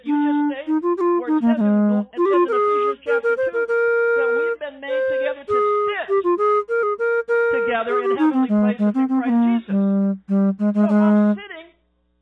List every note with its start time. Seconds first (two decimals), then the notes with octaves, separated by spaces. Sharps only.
0.06 D4
0.67 D#4
0.82 F4
0.97 G4
1.01 F4
1.27 D#4
1.41 A#3
1.57 A#3
1.61 G#3
2.17 F4
2.25 G4
2.33 F4
2.48 A#4
2.52 G#4
3.07 A#4
3.23 A#4
3.37 C5
3.53 A#4
3.68 A#4
4.88 C5
5.48 G#4
6.09 G4
6.24 F4
6.38 G#4
6.69 A#4
6.83 G#4
6.99 A#4
7.28 A#4
7.89 G#4
8.03 G4
8.18 D#4
8.33 C4
8.49 G#3
8.78 G#3
8.94 C4
9.09 C4
9.24 C4
9.29 A#3
9.69 G3
10.29 G3
10.59 G#3
10.74 G#3
10.89 G#3